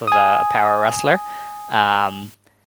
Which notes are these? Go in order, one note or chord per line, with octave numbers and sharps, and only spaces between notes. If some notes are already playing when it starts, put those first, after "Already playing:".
G#5 D#6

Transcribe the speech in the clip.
of a, a power wrestler. Um,